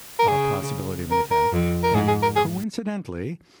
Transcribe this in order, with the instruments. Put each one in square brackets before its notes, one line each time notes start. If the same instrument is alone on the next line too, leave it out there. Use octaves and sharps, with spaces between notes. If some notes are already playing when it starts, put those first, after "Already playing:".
[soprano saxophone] A#4
[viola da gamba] C#3 [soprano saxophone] G#4
[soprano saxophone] A#4
A#4
[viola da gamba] F2
[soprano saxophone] A#4
[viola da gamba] G#2 [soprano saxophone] G#4
[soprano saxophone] G#4
A#4
G#4